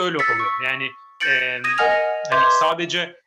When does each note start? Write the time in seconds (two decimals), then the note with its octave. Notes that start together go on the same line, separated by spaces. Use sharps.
0.19 E6 A6 B6 C#7
0.40 C#6
1.20 G6 A6 C#7 D7 F#7
1.64 D#6 G#6 A#6 D#7
1.78 A#4 D#5 F#5 G#5 F6 F7
2.32 B4 E5 C6 D6 G6 G#6